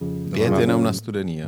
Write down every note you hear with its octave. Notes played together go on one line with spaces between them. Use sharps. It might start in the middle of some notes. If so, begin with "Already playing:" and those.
Already playing: F2 C#3
F#2 C#3 F4 G#4
C#4 F4